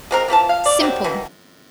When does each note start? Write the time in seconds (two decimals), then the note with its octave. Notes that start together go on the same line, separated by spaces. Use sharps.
0.11 G#3 C4 A#4
0.28 E3 F3 A4 A5
0.49 F5
0.66 D5
0.81 D#3 F#3 G3 C4
1.04 B2 D#3 E3